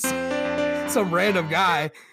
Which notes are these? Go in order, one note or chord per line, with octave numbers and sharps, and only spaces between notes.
F2 C4 C5
D4 D5
F2
D4 D5
G2
G2
A#4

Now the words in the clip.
some random guy,